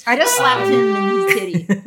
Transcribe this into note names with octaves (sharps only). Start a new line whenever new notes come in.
B4
G4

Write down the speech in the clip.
I just slapped Um, him in his titty,